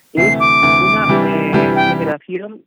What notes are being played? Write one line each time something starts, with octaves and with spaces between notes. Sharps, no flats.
D2 C3 E3 A3 C7
D6
D2 C3 E3 A3
C3 E3 G3 D4 G4
C3 E3 G3 D4 G4
G5